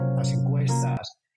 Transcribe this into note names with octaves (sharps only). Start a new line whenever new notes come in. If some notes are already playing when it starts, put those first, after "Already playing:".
Already playing: C3 F#3 A#3 C#4 F4
F#3 A#3 F4 A#4